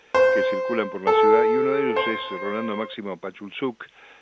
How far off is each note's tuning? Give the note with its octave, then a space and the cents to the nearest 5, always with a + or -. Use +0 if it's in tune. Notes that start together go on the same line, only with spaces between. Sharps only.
C5 -15
A4 -15
C5 +10